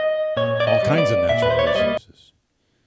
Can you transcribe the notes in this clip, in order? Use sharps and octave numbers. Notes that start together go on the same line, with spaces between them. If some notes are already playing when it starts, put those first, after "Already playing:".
Already playing: D#5
A#2 C#5
D5
D#5
G3 B3
D5
A#2 E5
B4
C5
C#5
D5
G3 A#3 D#5